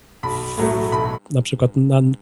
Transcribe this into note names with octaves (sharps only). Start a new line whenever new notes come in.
B1 B5
A2 F#3 A3
B1 B5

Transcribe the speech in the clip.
na przykład na,